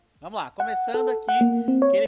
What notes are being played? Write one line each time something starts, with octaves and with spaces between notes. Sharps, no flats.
F#5
A4
F#5
A#3
C4
C#5